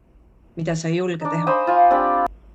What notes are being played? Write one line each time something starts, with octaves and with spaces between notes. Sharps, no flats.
D4 D#4
C5 D#5 G#5 B5
F4 G#5
C4 D4 G4 B5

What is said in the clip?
mida sa ei julge teha.